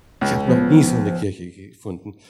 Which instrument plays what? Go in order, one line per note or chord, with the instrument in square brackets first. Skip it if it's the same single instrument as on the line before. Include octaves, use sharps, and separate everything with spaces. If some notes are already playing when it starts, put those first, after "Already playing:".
[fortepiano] C#2
[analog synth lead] F3 [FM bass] B3